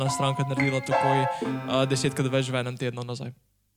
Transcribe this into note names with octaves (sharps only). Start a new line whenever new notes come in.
F5 B5
C#4 C7
C5 C#5 E5 F5 G#5 A5
C3 A3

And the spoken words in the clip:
ena stranka naredila takoj uh, desetkrat več v enem tednu nazaj.